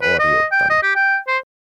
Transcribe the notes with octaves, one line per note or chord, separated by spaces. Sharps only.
B4
D#5
G5
D#5
G4
G5
C5